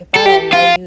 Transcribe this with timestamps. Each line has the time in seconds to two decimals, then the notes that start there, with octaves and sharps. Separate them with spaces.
0.16 A4
0.26 G4
0.53 F4